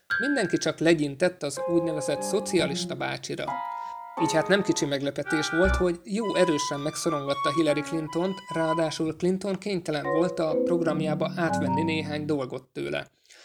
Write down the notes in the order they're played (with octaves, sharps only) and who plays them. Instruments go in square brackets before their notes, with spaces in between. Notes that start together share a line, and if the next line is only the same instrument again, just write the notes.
[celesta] F6 G6 G#6
[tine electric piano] C5 [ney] G#5
[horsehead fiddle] G3 D4
[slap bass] F3 F#3 [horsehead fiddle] F4
[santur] F5 G#5 A#5 B5
G#3 D#5 A5 C#6
[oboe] G4 [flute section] G#5 F6 F#6
[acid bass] B1 [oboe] D5
[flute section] B5
D6
C#6
C#4
B5
[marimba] F4 B4 C#5 F#5 C6 A#6
A#3 C4 E4 B4 C5
D3 E3 F#3 D4
G#2 F#3 C4 D5 G#5 F#6
A#5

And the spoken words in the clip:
mindenki csak legyintett az úgynevezett szocialista bácsira. Így hát nem kicsi meglepetés volt, hogy jó erősen megszorongatta Hillary Clintont, ráadásul Clinton kénytelen volt a programjába átvenni néhány dolgot tőle.